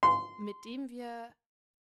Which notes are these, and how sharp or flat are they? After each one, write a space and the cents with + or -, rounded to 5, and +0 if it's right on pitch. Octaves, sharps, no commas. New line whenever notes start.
C6 -20